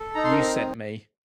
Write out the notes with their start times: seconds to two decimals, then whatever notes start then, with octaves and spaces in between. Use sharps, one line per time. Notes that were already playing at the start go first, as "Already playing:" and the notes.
Already playing: A4
0.14 D#4 A#5
0.24 C6
0.31 A#4 A#5
0.38 C4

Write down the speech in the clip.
you sent me